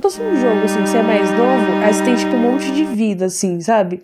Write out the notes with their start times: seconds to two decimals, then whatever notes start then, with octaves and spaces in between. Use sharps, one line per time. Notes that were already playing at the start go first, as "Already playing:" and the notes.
0.15 G3 D#4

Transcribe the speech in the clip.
Fosse um jogo, assim, você é mais novo, aí você tem, tipo, um monte de vida, assim, sabe?